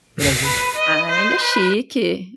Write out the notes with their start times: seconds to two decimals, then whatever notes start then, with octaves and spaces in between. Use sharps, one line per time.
0.44 B4
0.76 D#5
1.09 C5
1.42 B4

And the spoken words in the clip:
Brasil. ah, ele é chique.